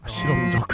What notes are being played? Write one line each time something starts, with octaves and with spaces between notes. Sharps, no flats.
F3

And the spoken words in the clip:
아, 실험적?